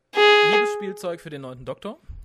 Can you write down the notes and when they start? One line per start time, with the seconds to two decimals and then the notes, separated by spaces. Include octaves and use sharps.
0.16 G#4